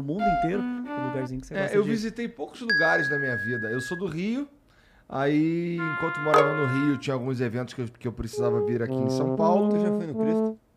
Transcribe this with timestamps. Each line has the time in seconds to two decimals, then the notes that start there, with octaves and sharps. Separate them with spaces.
0.20 F5
0.52 B3
0.87 D4
2.70 G#6
5.79 F4
6.34 G#4 A#4 C#5
8.34 G#4
8.87 C3
9.38 G#3
10.15 A3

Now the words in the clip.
mundo inteiro o lugarzinho que você gosta É, eu de ir. visitei poucos lugares na minha vida. Eu sou do Rio, aí enquanto morava no Rio tinha alguns eventos que eu, que eu precisava vir aqui em São Paulo. Tu já foi no Cristo?